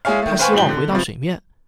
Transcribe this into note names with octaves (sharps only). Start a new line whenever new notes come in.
G#3 E4 G#4 C#5 F5
D#3 A3
B4 C5 F5 G5 G#5 C#6
G#2 F3 G4 F#7 G7
D3
G2 C3 F3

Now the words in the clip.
他希望回到水面，